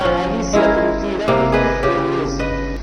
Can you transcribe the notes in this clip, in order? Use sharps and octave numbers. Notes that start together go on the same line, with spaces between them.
F3 C#4
G#3 E4 G#4 A#4
C3 A#3
G#4 B4 D#5
C#3 G4
B4 D#5